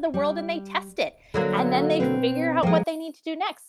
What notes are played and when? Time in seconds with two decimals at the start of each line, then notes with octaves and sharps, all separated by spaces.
0.14 G3
1.34 D3 F#3 A#3 E5
2.00 B2 C4 B4
2.63 F3 G#3 A#3 A4 G5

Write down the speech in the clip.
the world and they test it and then they figure out what they need to do next.